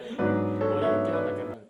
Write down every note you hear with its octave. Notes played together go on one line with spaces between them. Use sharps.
G#2 F#3 B3 D4 B4 D5
A4 C#5
G#2 F#3 B3 D4 C#5 E5
B4 D5